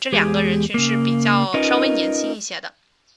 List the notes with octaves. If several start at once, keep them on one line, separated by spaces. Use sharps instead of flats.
E2 G#3 G4 G#4
C#3 A#3
C#4 D#4 F4 A#4 B4 D#5